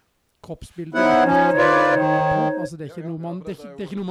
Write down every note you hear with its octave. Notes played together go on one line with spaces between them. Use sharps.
B3 D#4 E4 C5 C#5 F#5
F3 C#4
F4 B4 D5
D#3